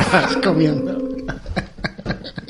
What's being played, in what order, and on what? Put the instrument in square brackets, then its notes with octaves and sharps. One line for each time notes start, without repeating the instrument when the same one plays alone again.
[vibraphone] C4 C#4 G#4 A4 B4 C5